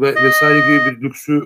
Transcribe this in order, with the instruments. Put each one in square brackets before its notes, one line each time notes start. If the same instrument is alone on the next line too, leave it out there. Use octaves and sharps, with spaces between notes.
[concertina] D#5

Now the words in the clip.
ve vesaire gibi bir lüksü